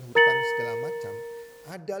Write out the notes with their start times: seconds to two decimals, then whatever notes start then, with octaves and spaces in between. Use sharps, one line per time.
0.15 A#4 A#5 A6 C#7 F#7